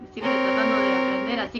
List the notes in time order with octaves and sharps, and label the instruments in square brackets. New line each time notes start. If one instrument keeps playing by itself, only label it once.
[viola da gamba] C4 A#4 C#5